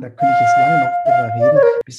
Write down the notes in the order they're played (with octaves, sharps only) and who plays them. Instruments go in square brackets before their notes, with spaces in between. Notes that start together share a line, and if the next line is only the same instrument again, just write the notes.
[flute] F5
E5
F5
D5
C#5
A#4